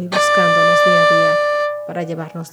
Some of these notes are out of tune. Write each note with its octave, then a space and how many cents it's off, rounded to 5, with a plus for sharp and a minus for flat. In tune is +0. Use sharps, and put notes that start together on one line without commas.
D5 +10